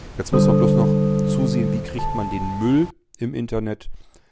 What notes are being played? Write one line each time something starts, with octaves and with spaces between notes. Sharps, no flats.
D3 G3 A4 C5 D#6
A5